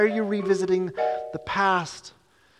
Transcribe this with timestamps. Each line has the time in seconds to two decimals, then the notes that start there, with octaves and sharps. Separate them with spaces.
0.07 D5 F5
0.40 F#4 G4
0.97 A#4 D5 D#5 F#5 G#5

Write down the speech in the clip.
are you revisiting the past?